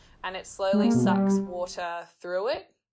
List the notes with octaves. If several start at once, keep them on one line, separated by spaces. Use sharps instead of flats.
G#3
A#3
B2
G3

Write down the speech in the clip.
and it slowly sucks water through it.